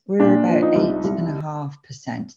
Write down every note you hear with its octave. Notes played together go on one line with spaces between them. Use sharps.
A#2 D4
F3
D#4
C2
C2